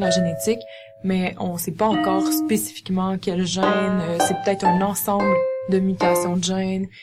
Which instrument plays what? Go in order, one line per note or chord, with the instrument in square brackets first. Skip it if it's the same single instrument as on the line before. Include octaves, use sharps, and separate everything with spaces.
[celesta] C#5 E5
[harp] D#4 [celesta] F5 F#7
[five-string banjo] G#3
G5
A5
C5
F3